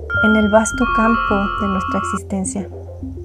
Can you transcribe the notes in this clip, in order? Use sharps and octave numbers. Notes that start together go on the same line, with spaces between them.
F6
C#6
D6
C#6
D6
E6